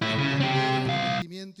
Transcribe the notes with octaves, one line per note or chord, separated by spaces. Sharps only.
A2 E4
C#3
C4 G4
C2 F5